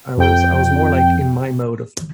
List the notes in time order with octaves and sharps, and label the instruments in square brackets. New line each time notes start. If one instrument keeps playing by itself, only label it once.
[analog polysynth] F2 G5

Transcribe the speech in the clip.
I was. I was more like in my mode of,